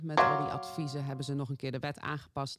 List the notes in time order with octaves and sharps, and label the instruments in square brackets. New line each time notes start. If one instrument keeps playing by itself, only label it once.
[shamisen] F#3 [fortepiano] F5 C6 D6